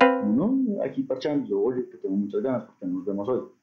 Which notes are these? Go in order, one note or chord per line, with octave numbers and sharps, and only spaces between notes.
C4 B4 F5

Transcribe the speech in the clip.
como, no, aquí parchando, yo, oye, que tengo muchas ganas porque nos vemos hoy.